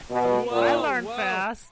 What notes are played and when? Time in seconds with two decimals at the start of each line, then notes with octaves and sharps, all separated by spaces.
0.10 B2
0.51 A#2